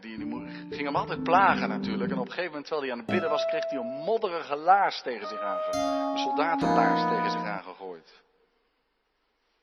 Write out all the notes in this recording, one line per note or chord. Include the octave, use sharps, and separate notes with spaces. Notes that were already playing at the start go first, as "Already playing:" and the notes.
D4
F3
A4
D#3
C4
B3
G3
G3
F3
E5
D#5
C#4 F5
A#2 F3 B3 D#4